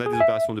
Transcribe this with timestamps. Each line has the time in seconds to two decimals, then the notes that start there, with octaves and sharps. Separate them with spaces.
0.06 G#4
0.13 G#5
0.21 E5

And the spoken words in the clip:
a des opérations de